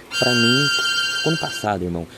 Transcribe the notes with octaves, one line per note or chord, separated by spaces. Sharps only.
F6 G6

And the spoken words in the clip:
pra mim, no passado, irmão.